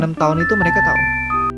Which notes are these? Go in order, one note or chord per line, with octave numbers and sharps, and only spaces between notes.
E6
A6
A5
A6
D7
D#6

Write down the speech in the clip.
enam tahun itu mereka tahu.